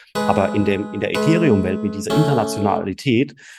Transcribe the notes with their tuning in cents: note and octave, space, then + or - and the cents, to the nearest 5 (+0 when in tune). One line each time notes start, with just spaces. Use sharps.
G#3 +15 B4 +0
G#3 +40 B4 +0
A3 -5 C#4 +5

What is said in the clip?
Aber in, dem, in der Ethereum-Welt mit dieser Internationalität